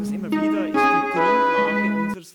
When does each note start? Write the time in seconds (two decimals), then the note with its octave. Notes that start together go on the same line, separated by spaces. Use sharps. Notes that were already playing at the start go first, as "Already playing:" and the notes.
Already playing: G#3
0.32 D#4
0.74 C#4 G#4
1.16 E4 B4
1.58 G#3